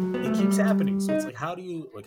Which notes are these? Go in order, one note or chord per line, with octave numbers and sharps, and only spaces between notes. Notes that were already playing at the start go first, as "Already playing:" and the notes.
Already playing: F#3
B3
A3
G3
D#4